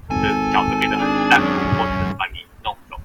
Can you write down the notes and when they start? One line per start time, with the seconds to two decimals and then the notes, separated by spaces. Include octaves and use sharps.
0.11 G#1 A4 G#5
0.99 D4 G#4
1.36 F#2 C#4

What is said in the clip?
的角色变得很淡薄，或者是把你弄走。